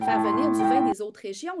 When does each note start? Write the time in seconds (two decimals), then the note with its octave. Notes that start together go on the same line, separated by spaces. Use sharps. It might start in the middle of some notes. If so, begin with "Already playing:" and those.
0.01 G5
0.08 A2 A5
0.24 C6
0.33 A2
0.59 A2 G5
0.74 G5